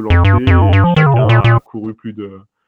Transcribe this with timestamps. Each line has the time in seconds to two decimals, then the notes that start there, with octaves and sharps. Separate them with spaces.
0.10 F2
0.25 G2
0.47 G2
0.51 F2
0.62 G2
0.69 F2
0.73 G2
0.84 F3
0.96 D#3
1.06 C#3
1.14 A#2
1.19 C3
1.24 G#2
1.29 A#2
1.44 A#2